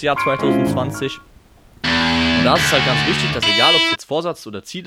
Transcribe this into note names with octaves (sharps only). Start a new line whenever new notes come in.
C6 C#6 F6 G#6 C#7 D7
G#3 C4 C#4 E4 F4
G#1
C#6 F6
E2
D2
E4